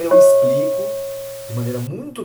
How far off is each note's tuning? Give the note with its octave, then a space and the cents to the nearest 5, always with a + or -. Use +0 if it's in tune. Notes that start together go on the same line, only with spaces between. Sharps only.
C#5 -20 E5 -30 C#6 -25